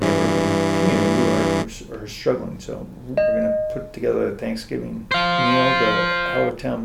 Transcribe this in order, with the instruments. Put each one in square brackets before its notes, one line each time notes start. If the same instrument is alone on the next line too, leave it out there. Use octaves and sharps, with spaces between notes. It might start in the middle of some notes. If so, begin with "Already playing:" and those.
[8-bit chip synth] G2 E3
[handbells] D#5
[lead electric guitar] C5 F5